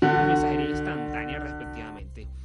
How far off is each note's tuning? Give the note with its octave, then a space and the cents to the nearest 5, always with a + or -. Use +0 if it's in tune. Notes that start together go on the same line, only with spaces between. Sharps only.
D3 +25 F#4 +0